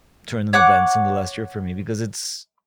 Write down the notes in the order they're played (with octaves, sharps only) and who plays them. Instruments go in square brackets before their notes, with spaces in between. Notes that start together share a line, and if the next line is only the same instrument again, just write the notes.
[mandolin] C#5 F#5 D6 F#6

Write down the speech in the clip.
turn in events in the last year for me because it's